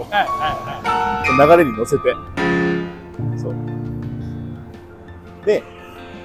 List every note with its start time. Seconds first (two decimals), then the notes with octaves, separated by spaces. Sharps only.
0.27 C#6
0.84 A#4 F#5 A5 E6
1.24 D6 D#6 A#6 C7 D7 D#7
2.37 C#2 F3 G#3
3.19 A#2 D3